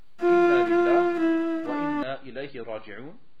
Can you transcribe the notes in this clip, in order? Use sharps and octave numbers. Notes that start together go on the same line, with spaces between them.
F4
F4
E4
D4